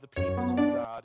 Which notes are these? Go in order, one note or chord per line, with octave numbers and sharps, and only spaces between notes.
F#2 C#5
B3
D4 D5